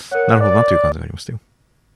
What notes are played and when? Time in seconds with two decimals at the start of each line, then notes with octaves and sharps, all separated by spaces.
0.11 A#4 C#5 F#5
0.41 D5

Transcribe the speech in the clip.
なるほどなという感じがありましたよ。